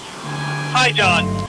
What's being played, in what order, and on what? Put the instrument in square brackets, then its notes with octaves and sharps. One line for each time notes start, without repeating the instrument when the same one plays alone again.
[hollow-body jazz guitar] D2 [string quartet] G5 G#5 D6
[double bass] G1 G2 [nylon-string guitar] F#3 A3 D#4 [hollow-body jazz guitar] F5 [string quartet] C6